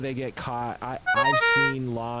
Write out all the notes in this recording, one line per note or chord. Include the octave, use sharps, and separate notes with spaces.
F#5
C#5
A#5
D#5
A#4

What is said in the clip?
they get caught. I, I've seen Law